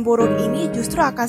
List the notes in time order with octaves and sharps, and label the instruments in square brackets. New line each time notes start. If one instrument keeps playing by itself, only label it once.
[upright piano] D#3 G3 G#3 D#4 C#5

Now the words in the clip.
buruk ini justru akan